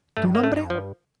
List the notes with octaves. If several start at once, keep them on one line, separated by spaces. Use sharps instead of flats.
G2 A3
A#3
A2 A3
G2
F2
F3
G2